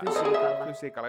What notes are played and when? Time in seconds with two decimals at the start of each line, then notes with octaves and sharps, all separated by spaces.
0.07 A4
0.16 D#5
0.25 G#4
0.34 E5